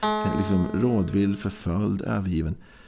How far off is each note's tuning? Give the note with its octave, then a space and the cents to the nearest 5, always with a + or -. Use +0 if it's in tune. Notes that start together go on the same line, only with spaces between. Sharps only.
G#3 +45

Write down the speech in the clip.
eh, liksom rådvill, förföljd, övergiven.